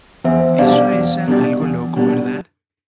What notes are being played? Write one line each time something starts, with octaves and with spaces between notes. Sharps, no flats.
E2 C5 E5
B2 G3 D4 D5 F5
E2
B2 G3 D4
E2
B2 G3 D4